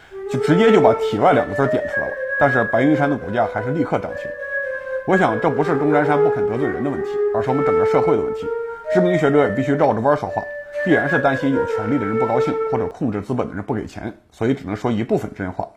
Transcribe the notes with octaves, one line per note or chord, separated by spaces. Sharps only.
G4
G#4
A4
D5
D5
D#5
D5
C#5
C5
C#5
C5
C#5
C5
B4
C#5
D5
C#5
C5
C#5
B4
A4
G#4
G4
G#4
A#4
G#4
G4
F#4
G4
G4
G#4
A4
A#4
D#5
D5
D5
D5
C#5
C#5
C5
B4
A#4
A4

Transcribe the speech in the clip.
就直接就把“体外”两个字点出来了。但是白云山的股价还是立刻涨停。我想这不是钟南山不肯得罪人的问题，而是我们整个社会的问题。知名学者也必须绕着弯说话，必然是担心有权利的人不高兴，或者控制资本的人不给钱，所以只能说一部分真话。